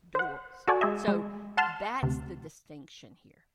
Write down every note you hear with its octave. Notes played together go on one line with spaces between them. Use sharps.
C5 F#5
F#4 A4 D5 G#5
G#3 G#4 D#5 E5
G#3
F#5 A5 C6 F6
D2 C3